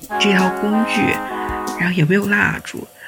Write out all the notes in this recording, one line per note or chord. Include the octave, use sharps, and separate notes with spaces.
G#3 C#4 F#4 G#5
G#5
G#3 C4 D#4 G5
G#3 B3 D#4 F#4